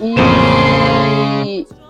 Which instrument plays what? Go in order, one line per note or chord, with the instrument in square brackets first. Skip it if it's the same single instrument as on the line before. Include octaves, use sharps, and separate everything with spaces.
[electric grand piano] A1 F2 E7 [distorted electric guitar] C#3 [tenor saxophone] C5 [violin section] C6